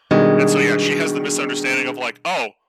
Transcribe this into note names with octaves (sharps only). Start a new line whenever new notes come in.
B2 D#3 G3 G#3 D4 G#4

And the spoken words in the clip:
And so yeah, she has the misunderstanding of like, "Oh,